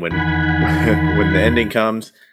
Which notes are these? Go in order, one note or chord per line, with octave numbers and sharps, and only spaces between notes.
E2 D#3 F#5 G#5 B5